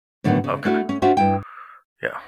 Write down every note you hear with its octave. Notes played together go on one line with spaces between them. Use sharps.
A2 D3 D#3 F#3 A#3 B3
C#3
A3 D4 E4 F#4
C#4
C#4 D4 F4 F#4 C5 E5
G2 E4 G5